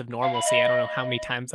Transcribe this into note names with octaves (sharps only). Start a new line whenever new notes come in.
F5
B5
D#5